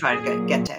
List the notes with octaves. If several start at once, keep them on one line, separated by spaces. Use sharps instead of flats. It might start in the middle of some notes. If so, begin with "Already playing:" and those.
A#2 F#3 G#4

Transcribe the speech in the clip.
try and get, get to